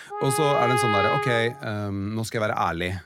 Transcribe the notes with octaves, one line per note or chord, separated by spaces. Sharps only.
G#4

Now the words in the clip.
Og så er det en sånn derre Ok, um, nå skal jeg være ærlig.